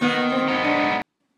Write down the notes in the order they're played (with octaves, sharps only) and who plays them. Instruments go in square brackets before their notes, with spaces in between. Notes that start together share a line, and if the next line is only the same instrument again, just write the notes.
[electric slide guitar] D#3 [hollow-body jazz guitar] B3
[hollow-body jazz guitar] C4
[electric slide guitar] G#3 B3 D#4
[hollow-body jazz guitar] D4